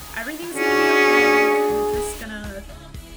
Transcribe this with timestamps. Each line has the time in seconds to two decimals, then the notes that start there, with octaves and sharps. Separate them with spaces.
0.54 C#4 D4 F#4 G#4